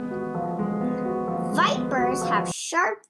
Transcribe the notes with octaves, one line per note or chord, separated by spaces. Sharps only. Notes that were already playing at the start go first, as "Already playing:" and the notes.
Already playing: G#3 B3
F#4
F3
G#3
B3
F#4
F3
G#3
B3
F#4
F3